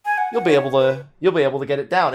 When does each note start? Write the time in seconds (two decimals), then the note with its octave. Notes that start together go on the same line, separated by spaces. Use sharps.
0.05 G#5
0.18 F#5
0.33 F#5
0.48 C#5
0.79 B4